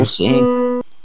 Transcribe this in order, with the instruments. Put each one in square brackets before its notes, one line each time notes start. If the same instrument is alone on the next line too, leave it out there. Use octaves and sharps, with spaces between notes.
[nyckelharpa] B3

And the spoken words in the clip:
We'll see.